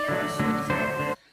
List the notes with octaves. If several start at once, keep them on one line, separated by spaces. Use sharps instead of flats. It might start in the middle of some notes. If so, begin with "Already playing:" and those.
Already playing: D5
D3 F#3 A3
D3 F#3 A3
D3 F#3 A3 C5
D3